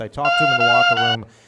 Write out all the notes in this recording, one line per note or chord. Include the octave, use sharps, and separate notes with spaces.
F5
F5
F#5